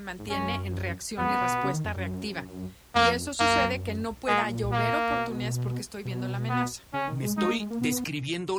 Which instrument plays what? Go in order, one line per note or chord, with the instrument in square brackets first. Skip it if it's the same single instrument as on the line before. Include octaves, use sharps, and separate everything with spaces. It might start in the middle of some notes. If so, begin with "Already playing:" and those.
[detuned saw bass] G#2
[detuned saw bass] F#2 [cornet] C#4
[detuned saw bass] F2 [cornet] B3
[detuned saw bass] F#2
B2
B2
C#3
D#3
F2
F#2
[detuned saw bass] F2 [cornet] A#3
[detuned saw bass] F#2 [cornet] A#3
[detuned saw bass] A#2 [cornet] G#3
[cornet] A#3
[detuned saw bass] A#2
B2
B2
[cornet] B3
[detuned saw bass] C#3 [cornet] C#4
[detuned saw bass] D#3
G#3
[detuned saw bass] G#3 [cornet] D#4
[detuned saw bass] A#3
G#3
A#3
B3